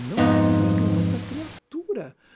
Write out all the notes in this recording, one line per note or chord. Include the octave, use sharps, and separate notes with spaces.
F2 G#2 B3 D#4